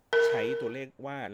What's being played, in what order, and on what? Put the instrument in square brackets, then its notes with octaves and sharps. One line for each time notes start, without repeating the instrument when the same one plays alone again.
[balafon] A#4